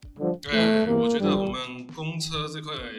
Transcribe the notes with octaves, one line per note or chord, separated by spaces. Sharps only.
G2 D3 F3
A2 E3 A3
E2 C3 E3 A#3
G2 D3 F3 G3